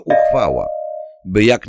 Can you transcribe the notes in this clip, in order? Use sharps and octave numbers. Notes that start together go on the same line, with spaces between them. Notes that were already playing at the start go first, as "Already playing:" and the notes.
D5 D#5 F5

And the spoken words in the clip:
uchwała, by jak